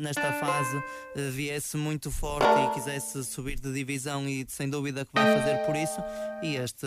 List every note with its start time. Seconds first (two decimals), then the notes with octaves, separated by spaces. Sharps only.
0.16 D4
0.48 C5
2.41 A3 D4 A#4
5.16 A3 D#5 G5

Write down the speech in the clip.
nesta fase eh, viesse muito forte e quisesse subir de divisão e sem dúvida que vai fazer por isso. E este